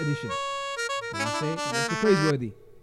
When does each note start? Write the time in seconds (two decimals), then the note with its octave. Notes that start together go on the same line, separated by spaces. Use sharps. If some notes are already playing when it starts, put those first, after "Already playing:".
Already playing: A#4
0.29 C#5
0.77 A#4
0.89 C#5
1.01 A#4
1.13 E4
1.20 C#4
1.25 D4
1.34 E4
1.41 D4
1.57 D4
1.72 A#3
1.89 A3
2.04 G3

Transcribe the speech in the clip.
addition that we say that that's a praiseworthy,